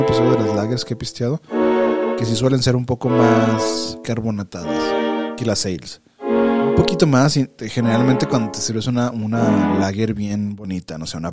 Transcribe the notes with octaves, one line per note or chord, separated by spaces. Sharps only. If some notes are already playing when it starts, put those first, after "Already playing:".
Already playing: C4 E4 A4
A#3 D#4 F#4 A4 C#5
B3 E4 A4 C#5
A#3 D#4 G4 A#4 D5
A#3 C#4 F4 G#4
G#3 C#4 F4 A4
E3 G#3 B3 D4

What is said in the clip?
episodio de las lagers que he pisteado que sí suelen ser un poco más carbonatadas que las ales. Un poquito más, generalmente cuando te sirves una, una lager bien bonita, no sé, una